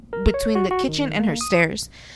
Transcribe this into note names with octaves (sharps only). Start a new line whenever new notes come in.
A#4
C#5
F#4
F#4
D#3
A#3
D#6